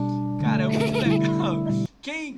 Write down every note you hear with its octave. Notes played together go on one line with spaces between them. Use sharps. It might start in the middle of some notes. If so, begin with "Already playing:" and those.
Already playing: B2 G3 D4
D3
A3
D3 G3 E4
B2 G3